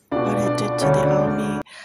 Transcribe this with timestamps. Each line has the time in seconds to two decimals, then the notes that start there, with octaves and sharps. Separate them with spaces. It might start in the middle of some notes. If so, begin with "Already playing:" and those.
0.11 C#2 B2 D4 D5
0.46 D4 D5
0.81 D2 D3 C#4 C#5
1.04 D4 D5
1.28 D4 D5